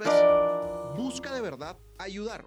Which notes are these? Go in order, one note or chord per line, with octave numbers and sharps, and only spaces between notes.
E3 F3 D4 A#4 D5 D#5